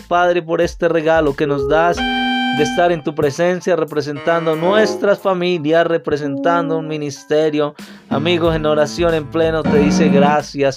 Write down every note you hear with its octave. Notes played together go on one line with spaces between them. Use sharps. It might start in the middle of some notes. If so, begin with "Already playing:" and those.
G#4
B3 G5
D#3
G#2 F4 F#4
C#4
A2
D#2 G#2 F#3 A#4